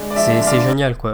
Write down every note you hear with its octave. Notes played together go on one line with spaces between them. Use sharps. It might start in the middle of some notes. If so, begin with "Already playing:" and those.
Already playing: D3 G#3 D4
D5
F3 E5
E5
D3
D5 F5